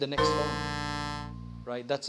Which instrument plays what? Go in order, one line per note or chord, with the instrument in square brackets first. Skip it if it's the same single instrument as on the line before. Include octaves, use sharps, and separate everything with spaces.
[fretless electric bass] A#1 [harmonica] D3 [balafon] D#4 A#4 C5 [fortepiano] C6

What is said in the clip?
the next phone. Right? That's